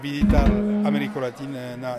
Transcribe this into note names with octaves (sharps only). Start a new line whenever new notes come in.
G#3
C4
A#3
G#3